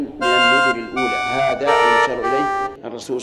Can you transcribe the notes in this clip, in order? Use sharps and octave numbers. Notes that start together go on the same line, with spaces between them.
C5 F5 F6
F#5 D6
A4 A#4 D5
G4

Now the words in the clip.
من النذر الأولى. هذا المشار إليه الرسول